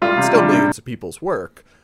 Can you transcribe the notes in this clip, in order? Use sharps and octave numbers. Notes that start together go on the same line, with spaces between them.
G3 F4
C3
G3 D4
C3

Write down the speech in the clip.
It's still millions of people's work,